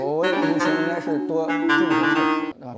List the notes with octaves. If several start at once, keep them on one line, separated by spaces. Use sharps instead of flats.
F#3 D#4
G3 D4
F#3
D#4
F3
F#3 D#4
D4
E3 D4
E4
D3
E4
D#3 D#4
D3 D4
D#3 D#4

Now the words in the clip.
以前应该是多注意一些措辞，对吧？